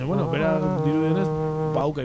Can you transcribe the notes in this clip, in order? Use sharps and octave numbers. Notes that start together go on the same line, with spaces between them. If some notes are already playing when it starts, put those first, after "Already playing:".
C#3
E3
G#3
F#3
F#3
D#3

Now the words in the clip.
bueno, berak dirudienez, bauka